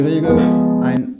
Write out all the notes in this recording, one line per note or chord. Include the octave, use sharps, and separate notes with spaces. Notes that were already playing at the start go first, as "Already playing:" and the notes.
Already playing: C#3 G#3 C#4
F3 G#3 B3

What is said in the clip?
Regel, ein